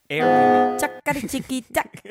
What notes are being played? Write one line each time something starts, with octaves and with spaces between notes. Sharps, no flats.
G#2 F3 B3